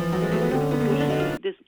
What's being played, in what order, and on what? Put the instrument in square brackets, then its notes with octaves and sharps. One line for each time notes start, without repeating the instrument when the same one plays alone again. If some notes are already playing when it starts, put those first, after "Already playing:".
Already playing: [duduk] E3 [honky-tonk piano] F3
[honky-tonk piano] F#3
G#3
A3
B3
[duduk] D3 [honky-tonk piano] C4
[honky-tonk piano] C#4
B3
A#3
C#4
D4
D#4
F4